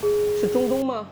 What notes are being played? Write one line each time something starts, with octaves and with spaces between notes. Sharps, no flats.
G#4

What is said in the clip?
是中东吗？